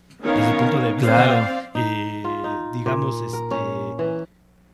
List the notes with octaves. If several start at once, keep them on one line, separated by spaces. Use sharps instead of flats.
D#3 B3 C#4 A#4 C#5 F5
C4 C5 D5 F5
D#4
F4
D#4
A#2
A#4
C#4
E3